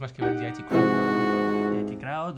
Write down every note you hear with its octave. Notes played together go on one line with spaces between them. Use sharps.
D#4 G4 F#5
G#2 C3 E3 F3 F#4